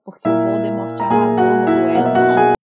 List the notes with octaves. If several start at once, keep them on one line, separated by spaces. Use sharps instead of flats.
A#2 A#3 E4 E5
A#5
A#2 A#3 G#4 G#5
F#4 F#5
E4 E5
B2 F#3 A#3 F#5
E5
F#4 F#5
G#4 G#5